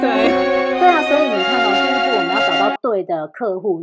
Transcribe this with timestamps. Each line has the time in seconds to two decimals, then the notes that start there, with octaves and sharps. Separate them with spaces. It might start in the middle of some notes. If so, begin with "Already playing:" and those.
Already playing: C4 F#4
0.14 C#5 C#6
0.75 D#5 D#6
1.06 C#4 F#4
1.37 F5 F6
2.29 C#4 F#4 F5 F6